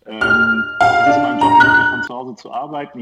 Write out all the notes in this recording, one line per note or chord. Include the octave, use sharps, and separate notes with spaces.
F6
F5
D4
A#5
F#6